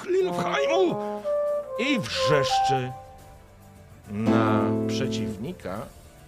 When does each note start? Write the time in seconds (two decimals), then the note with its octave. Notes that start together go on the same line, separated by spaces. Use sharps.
0.23 F3
0.56 C#5
0.87 G#3
1.25 D5
1.66 C5
2.16 C5
2.50 G5
4.26 A2 A3 C4 E4 F#4 A5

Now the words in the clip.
Niflheimу i wrzeszczy na przeciwnika.